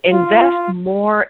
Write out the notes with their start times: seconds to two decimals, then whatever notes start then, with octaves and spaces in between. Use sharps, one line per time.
0.12 F4
0.40 F4